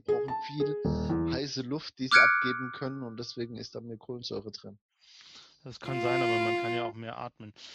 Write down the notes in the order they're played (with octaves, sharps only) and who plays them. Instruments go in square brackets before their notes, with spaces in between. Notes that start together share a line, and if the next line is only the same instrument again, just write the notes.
[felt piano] G#4
A5
G#4
D#1
E2
[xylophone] D6 F6 F#6 G#6 C#7 D7
[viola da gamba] F4